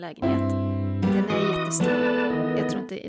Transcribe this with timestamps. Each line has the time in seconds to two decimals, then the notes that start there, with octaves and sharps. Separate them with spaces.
0.22 G2 C4 E4
1.02 G3 A#3 B3
1.30 E3 F#4 D#5 D#6
1.80 G#3 A3 B3 B4 D5 A5
2.30 D#3 E3 D#5